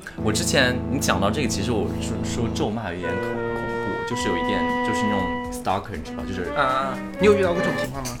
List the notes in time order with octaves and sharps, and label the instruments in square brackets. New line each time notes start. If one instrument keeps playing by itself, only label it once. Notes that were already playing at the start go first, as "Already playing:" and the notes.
[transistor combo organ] E2 A2
[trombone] A#2 [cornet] B4
[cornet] A#4
[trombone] B3 [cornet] B5
[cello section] B3
D4
G3 D#4
G2 G3 C#4 C#5
D#2 A#2 C4 G#4 D5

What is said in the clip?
我之前你讲到这个，其实我说说咒骂有一点恐恐怖，就是有一点就是那种 stalker，你知道，就是啊啊，啊你有遇到过这种情况吗？